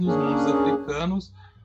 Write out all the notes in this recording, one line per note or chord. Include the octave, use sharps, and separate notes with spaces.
A#3 C#4 D4 G#4